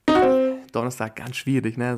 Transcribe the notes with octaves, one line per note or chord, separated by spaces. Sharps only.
D#4
F#4
C4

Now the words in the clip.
Donnerstag ganz schwierig, ne?